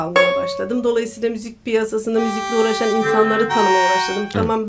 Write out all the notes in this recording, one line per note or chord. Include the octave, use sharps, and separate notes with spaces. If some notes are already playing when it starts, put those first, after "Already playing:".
C#5
G4
D3 C4
F#4 G5 A#5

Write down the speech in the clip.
almaya başladım. Dolayısıyla müzik piyasasında müzikle uğraşan insanları tanımaya başladım. Evet. Tamam